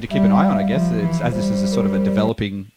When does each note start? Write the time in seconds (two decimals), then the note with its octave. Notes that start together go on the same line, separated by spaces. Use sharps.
0.11 G3 E5
0.31 F5
0.51 E5
0.72 F3 E5
1.02 E3
1.32 G3 C5
1.52 C5
1.72 A#4
1.93 C5
2.08 D5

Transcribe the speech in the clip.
to keep an eye on. I guess it's as this is a sort of a developing